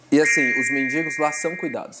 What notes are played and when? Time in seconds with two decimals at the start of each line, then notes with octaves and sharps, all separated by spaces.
0.22 G#6 A#6 C7 D7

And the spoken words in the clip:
E assim, os mendigos lá são cuidados.